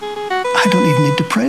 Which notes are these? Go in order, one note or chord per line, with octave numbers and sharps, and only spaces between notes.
G#4
G#4
F#4
B4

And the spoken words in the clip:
I don't even need to pray